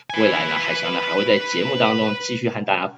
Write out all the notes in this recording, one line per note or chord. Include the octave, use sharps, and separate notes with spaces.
B4 G#5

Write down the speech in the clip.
未来呢，海翔呢还会在节目当中继续和大家。